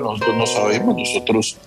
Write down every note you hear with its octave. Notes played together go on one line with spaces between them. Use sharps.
B2 A#4 C5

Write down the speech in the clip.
Nosotros no sabemos, nosotros...